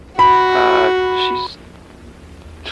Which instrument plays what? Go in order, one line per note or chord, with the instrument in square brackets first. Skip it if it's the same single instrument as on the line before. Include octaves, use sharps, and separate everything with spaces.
[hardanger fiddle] F#4 [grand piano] B5